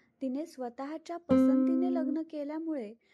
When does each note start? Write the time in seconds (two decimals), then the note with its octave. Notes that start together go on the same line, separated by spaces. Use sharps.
1.30 C4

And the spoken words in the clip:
तिने स्वतःच्या पसंतीने लग्न केल्यामुळे